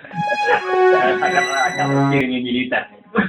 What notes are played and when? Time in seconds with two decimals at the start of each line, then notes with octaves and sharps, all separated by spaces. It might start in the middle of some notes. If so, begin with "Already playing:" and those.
0.11 G#5
0.60 F#4
1.17 B6
1.73 C#3